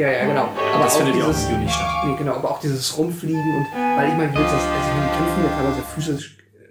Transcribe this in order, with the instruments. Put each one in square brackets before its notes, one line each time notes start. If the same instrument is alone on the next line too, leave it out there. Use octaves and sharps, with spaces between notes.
[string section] G#3 B3 A4
F#4 G4 A4 C#5 D#5 E5
D2 E3 D4 G4 G5
F5 G#5 C#6 D6
[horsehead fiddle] A5
B3 G#5
[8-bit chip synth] C#2 D4 F5 [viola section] F3 [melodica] F4 G4 G5 [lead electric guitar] D#5